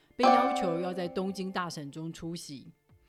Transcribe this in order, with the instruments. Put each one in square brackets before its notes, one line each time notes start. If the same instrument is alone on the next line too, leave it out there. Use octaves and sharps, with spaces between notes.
[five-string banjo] C4 D5 F#5